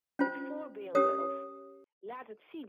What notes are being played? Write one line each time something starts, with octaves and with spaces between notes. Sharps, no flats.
C#4 F4 C5
C#4 G4 A#4 C#5 D#6